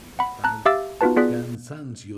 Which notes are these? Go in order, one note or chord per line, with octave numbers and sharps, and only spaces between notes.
F#5 B5
A5 A#5 F#6
G4 E5 F5 D6 E6 A6
B3 D#4 F4 F#4 B4 A5
B3 F4 G#4 D5 F#6 B6